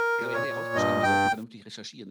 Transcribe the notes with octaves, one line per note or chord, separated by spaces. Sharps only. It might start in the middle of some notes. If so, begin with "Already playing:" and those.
Already playing: A#4
A#2
C#5
A#2
G2 D#5
G2 G5